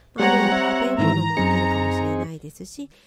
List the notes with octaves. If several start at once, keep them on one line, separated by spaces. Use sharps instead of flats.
G3 G#3 B3 G4 C5 C#5 F#5 A#5
C4 E5
G#2 D#3 E3 A#5
F#2 C4 D#4 G#4 C#7